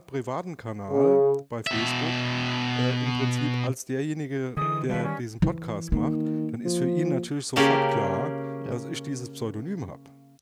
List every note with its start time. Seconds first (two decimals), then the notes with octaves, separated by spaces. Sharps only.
0.90 C#3
1.67 B2 E5
4.57 D3 E3 G#3 D#6
4.89 C#2 D#3 F3 G3 B4
5.04 G2 C#4
5.42 E3 E4
5.92 D#3 A#3
6.65 F3
7.56 C#3 A#3 C#4 G4 A5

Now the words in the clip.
privaten Kanal bei Facebook, äh, im Prinzip als derjenige, der diesen Podcast macht, dann ist für ihn natürlich sofort klar, ja. dass ich dieses Pseudonym habe.